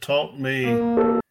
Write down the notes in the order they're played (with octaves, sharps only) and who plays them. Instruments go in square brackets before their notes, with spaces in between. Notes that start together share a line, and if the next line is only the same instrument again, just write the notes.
[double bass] A#3
[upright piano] A4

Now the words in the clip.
taught me